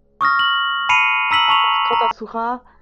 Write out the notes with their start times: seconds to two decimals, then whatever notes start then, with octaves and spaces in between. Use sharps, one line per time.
0.21 C#6 D#6 F6 A#6
0.39 F#7
0.89 A5 B5 C7 C#7 D#7 F7
1.31 A#5 E6 B6 F#7
1.48 A5 C#6 F7
1.93 A#5